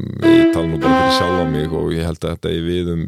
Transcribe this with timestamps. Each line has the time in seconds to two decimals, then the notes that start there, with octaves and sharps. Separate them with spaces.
0.23 E4
0.82 C4